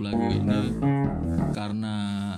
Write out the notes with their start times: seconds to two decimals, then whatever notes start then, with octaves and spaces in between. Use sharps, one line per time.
0.13 A#2
0.30 G1
0.47 G#2
0.62 A1
0.82 C#3
1.04 D#1
1.23 E2
1.38 D1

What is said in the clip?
lagu ini karena